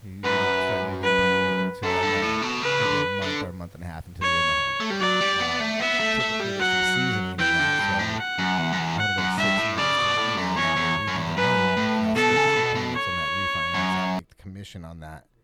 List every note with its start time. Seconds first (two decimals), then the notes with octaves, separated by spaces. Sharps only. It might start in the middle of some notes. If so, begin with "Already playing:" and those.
0.24 F#2 B4
1.04 B4
1.83 F#2 A4
2.03 G2
2.23 A2
2.42 B2
2.63 C#3 B4
2.82 D3
3.22 D3
4.22 C#5
4.80 A3
4.90 G3
5.01 F#3 D5
5.21 G3
5.40 B3
5.60 A3
5.80 B3 E5
6.00 A3
6.20 A3
6.40 G3
6.60 F#3 F#5
7.39 E3 G5
7.59 D3
7.79 G2
7.99 A2
8.19 F#5
8.38 F#2
8.58 E2
8.72 F#2
8.78 E2
8.98 F#5
9.18 F#2
9.38 G2 E5
9.58 A2
9.77 C#3 D5
9.97 B2
10.17 A2
10.37 F#2
10.57 E2 C#5
10.77 E2
11.08 F#2
11.16 E2
11.37 F#2 B4
11.76 A2
12.16 B2 A4
12.36 C#3
12.47 C#3
12.56 B2
12.75 B2
12.95 C#5
13.74 F#2